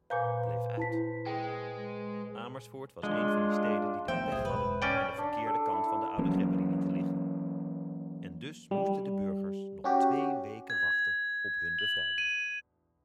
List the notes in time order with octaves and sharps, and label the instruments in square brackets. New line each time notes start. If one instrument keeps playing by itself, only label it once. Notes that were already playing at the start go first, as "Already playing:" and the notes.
[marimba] A#2 G#5 A#5 [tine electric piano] B4 C5 G6 [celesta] F5
[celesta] E4 A5 B6
[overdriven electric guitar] G#3 [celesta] G5
[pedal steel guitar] G#3 [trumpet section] D4 F4
[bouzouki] D#3 E5 [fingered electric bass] F3 A3 B3 [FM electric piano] C5 [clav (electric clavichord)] G5
[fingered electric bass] D1 B1 C4 [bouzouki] G#4
[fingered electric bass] E1 G#2 [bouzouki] B4
[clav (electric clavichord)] C#4 D5 G5
[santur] D4
A4
E4
[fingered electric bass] E3 F#3 A#3 C#4
[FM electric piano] G3
C#4 F#4 G4
[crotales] G#6
F#7
D#7